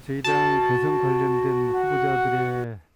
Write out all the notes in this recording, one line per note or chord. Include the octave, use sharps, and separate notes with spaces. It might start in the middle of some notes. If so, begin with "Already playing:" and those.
F#4 A5
F#5